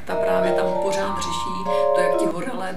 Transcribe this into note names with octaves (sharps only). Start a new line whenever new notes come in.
A#4 D#5 E5 A#5
F4 A#4 C#5 D#5 G5 A#5
D5 A5
A#5 C6 D6
G#4 C#5 D5 F5 A#5 C6
E4 F4 D#5